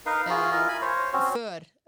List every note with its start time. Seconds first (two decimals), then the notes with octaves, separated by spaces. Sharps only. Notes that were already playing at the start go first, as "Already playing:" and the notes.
0.06 D#4 A#4 B4 F5
0.30 F4 F#4 G#4
0.52 E4 F4 A#4 D#5
0.68 G#5 B5
0.82 C5 C#5
1.13 C4 C#4 F#4